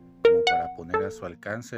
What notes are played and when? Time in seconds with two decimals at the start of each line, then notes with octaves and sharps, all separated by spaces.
0.25 A#4
0.47 F#5
0.94 A4